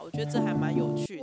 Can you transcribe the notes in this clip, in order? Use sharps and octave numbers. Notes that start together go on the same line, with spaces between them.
D3
A3 D4 F4
D3
A3 D4 F4